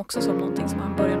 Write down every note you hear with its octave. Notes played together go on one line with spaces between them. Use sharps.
C#3 F3 C#4 F4 A#4
F2 C#3 G#3
C#3 F3 G#3 D#4